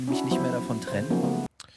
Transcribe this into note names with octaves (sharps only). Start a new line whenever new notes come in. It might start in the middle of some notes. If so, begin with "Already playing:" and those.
C#4 D4 E4 F#4
F3 F#3 B3 E4 C5
C#3 C5
F3 F#3 A#3 B3 C#4 D#4
C#3 A3 B3